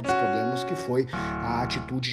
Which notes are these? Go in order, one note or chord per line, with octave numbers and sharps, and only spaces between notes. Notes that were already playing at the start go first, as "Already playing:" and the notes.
C#4 F#4
D1